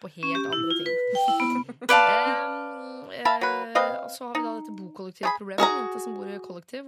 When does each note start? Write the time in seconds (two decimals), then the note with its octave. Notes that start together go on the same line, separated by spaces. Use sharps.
0.23 C#4
0.35 G4
0.53 E4
0.71 F4
0.86 B4
1.15 G5
1.28 E4
1.40 B3
1.89 B4 D5 F5 A5
3.25 E5 F5 A5 B5
3.41 F#3 B4
3.75 C4 B4 D#5 F5
4.35 D#4
5.23 A3 G#4 B5
5.58 F#4 G#4 A5 A#5